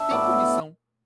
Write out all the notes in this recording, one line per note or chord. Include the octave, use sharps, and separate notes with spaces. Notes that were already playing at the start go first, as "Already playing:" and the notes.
Already playing: D4 E5
A2 F#3 B3 E4 D5